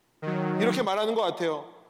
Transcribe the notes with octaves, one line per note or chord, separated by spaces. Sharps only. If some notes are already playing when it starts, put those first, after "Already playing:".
D#3 F#3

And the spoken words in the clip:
이렇게 말하는 것 같아요.